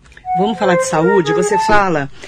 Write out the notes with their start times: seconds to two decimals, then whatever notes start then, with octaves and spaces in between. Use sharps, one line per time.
0.25 F#5
0.56 C5
0.96 A#4
1.24 G#4
1.50 A5